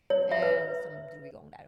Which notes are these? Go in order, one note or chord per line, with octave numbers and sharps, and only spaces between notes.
C#5
E5
B4